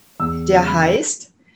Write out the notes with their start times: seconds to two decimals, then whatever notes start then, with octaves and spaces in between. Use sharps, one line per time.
0.20 E2 E6
0.51 C#3
0.67 B5